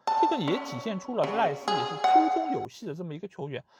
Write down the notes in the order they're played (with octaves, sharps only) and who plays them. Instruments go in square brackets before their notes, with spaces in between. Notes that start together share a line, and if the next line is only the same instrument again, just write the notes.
[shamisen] A5
C#4
C#3
G#4
F#5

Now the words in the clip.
这个也体现出了赖斯也是粗中有细的这么一个球员。